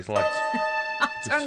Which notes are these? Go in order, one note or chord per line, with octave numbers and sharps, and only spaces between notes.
D#5 A5